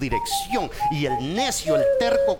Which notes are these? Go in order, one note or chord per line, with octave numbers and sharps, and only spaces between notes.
A#5
G5
G5
G#5
G#5
G5
D#5
C#5
C5
C#5